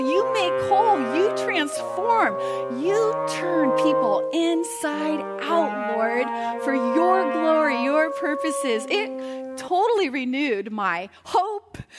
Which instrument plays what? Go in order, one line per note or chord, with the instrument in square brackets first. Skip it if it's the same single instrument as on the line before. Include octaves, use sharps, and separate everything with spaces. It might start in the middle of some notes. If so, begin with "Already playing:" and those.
Already playing: [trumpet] C5
[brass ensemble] C3
[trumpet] D#5
D#5
[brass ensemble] A#2 [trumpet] C#5
[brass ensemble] C3
[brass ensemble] D#3 [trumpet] C#5
[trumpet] C5
A#4
[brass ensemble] G3
[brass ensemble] G#3 [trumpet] G#4
[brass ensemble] A#3
[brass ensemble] A#3 [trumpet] C5
[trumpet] C#5
[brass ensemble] C4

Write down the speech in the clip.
You make whole. You transform. You turn people inside out, Lord, for your glory, your purposes. It totally renewed my hope